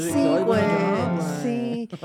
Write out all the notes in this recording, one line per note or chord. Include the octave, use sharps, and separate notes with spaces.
C3 E3 G#3 C#4 E4 F#4
D#2 C#3 F3 A3 D4
D#2 C#3 F3 A3 C4